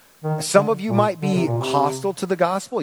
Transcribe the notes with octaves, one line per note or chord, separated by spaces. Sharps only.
D#3
D3
A#2
D3
C3
A#2
C3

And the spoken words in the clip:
Some of you might be hostile to the gospel.